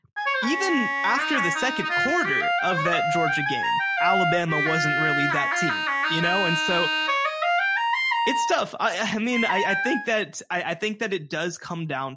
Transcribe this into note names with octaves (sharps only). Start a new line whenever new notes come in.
G#5
C#5
C5
C#4
D#4
C#4
D#4
D#4
F4
F4
G4
F5
G5
C5
C#5
D#5
F5
G5
G5
G#5
A#5
G5
F5
G4
F4
C#4
F4
D#4
C#4
D#4
D#4
C#5
D#5
F5
G5
A#5
C6
A#5
A#5
C6
A#5
G5
G#5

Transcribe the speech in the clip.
even after the second quarter of that Georgia game, Alabama wasn't really that team, you know? And so it's tough. I, I mean, I, I, think that, I, I think that it does come down